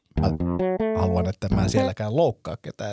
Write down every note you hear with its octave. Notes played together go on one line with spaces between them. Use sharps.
D#2
F2
F#3
A3
A#1
C4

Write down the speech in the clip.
mä haluan, että mä en sielläkään loukkaa ketään.